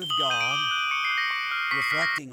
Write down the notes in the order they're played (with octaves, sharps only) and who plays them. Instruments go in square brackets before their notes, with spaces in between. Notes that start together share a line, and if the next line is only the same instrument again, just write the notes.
[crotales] G7
D#6 F#7
G7
G6 D#7
D7
D6
F#6
C#6 C#7
C7
F#6
A#6
C#6
F6
C#6 B6
C7
F6 B6
A#6